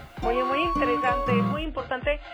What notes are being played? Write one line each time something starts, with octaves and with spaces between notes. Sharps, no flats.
F4 G4 F#5
C#6
D4
C#5 F#5
A#2 F3 G3